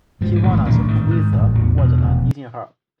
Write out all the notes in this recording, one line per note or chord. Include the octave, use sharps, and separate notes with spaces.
G#2 F3
E3
A1 D#3
A1 D3
G#2 D#3
G#2
A1
E2
B2
F1